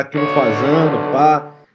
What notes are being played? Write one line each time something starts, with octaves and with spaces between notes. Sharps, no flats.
B1 D3 C#5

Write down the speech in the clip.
aqui no Fazano, pá.